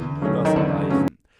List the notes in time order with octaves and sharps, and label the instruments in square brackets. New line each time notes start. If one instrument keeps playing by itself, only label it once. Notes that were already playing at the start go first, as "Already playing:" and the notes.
Already playing: [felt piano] E2 [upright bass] D3
[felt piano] C#3 F#3 A3 C#4
[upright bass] D#3
[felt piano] E2 [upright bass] D3
[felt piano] C#3 F#3 A3 C#4